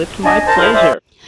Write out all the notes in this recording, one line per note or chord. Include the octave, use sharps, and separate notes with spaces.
D4 D#5 G#5 A5
A#4 C5 A5 A#5
E4 F4 G#4 C5
C5 D5 E5 G#5